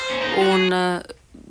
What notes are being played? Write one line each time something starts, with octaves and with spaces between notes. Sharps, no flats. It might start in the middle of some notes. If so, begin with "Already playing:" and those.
Already playing: C5
C#4
D#4
F4
F#4
G#4